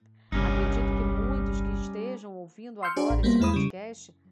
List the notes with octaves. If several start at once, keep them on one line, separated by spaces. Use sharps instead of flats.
G1 C2 G3 C#4 D#4
C6 E6 F6 G6 C#7
D4 F#4 G#4 C5 D5
A1
G3 A#3 B3 F#4 C5
E2 G#3 E4 C5 B5 D#6
C#3 G3